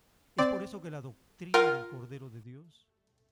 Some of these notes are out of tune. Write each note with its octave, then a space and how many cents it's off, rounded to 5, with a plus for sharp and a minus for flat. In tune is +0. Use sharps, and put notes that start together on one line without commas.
C4 -15 D5 +0
F4 +0 A#4 +5 F#5 +45